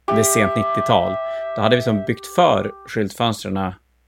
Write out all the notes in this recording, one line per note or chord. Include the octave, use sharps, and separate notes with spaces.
G4 E5